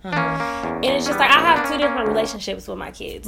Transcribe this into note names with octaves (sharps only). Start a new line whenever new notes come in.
D4
A#3 C#4
A#3
E2
E2
C#4
G3 B3
C#4
A#1
B3
A#3 D4
C#4
A#3 C#4
D2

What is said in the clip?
Uh-huh. and it's just like I have two different relationships with my kids.